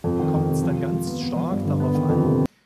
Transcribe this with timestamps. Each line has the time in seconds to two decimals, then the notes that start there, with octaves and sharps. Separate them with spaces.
0.04 F2
0.19 D#3
0.34 F2
0.48 C3
0.63 F3
0.77 F4
0.92 F3
1.07 B3
1.21 B3
1.36 F3
1.52 G2
1.65 D3
1.80 B3
1.95 D#3
2.09 F2
2.25 C3